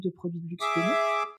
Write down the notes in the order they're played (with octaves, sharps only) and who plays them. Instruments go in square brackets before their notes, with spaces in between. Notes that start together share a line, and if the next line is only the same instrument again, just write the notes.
[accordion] G#4 E5 D6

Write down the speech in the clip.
de produits de luxe donnés.